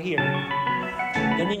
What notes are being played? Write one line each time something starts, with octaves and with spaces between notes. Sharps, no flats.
C#3 F#3 C#4 A5
C#6
B5
F#3 B3 B5
E5
F#5
C#3 E3 A3 C#4 A5
B5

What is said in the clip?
here. Ganun